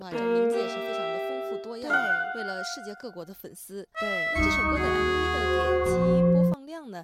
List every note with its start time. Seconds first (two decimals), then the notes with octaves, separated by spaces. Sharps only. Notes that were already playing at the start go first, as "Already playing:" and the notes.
0.12 A#3
0.54 G4 E5
1.90 F5 F#5
3.96 E5
4.36 D2 G3 D#4 C#6
4.77 D#2 F#4 G#4
5.41 C5
5.86 A#1 F3 C5